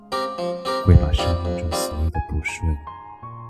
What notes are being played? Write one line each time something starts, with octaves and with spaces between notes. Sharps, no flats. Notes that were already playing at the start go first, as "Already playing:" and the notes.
C4 G4 A#4
F3
C4 G4 A#4
F2
D#3 G3 C4 F4
F2
D#3 G3 C4 F4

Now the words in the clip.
会把生命中所有的不顺，